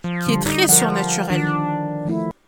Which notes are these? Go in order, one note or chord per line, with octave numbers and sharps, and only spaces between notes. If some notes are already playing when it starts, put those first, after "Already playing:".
F3
D3 G3
D#4 D5
F3 A#4 F#5
D#3 F3 D4
F3 A3 E4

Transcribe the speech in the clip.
qui est très surnaturelle,